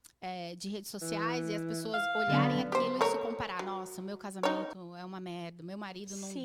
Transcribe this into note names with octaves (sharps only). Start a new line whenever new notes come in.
E3
F5
D3 F#3 B3
G4 C5
A3 A#4 C#5
F#3
D#4 C#5